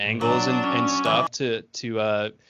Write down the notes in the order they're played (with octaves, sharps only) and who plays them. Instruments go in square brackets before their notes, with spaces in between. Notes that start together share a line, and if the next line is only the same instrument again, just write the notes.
[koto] F#3 [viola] D4
[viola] C#4
[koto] E3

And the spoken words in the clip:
angles and and stuff to to uh,